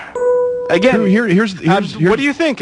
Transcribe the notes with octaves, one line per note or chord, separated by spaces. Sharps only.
B4